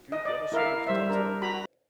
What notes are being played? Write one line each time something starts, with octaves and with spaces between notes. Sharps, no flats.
D#5
D5 D#5
E4 A#4 E5 F5
G3 C5 E5
D4 A#4
F#4 A#5 B5